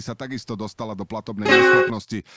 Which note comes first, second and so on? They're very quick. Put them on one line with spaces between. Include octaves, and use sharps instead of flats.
G#4 C4 F#4